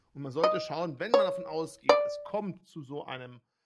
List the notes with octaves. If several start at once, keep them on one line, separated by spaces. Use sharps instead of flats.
D#5
C#5
D5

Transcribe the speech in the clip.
Und man sollte schauen, wenn man davon ausgeht, es kommt zu so einem